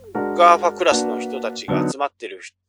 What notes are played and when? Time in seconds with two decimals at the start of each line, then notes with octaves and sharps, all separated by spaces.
0.14 G#3 D4 F#4 A#4
0.91 A#3 D4 F#4 B4
1.68 D3 F#3 B3 D#4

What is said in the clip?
GAFA クラスの人たちが集まってる